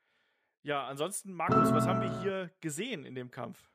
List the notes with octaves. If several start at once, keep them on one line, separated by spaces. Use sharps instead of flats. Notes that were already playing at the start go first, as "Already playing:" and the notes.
B1 C3 A3 E6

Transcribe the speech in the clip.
Ja, ansonsten, Markus, was haben wir hier gesehen in dem Kampf?